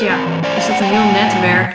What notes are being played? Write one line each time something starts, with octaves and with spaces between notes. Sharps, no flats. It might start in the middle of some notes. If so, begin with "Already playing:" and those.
Already playing: A#4 C5
C4
E3
C#4 C5 D5
C#4 F5
F#5
A#3
G5
A2 F#5 G#5
F#3
A2
A#2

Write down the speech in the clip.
ja, is dat een heel netwerk,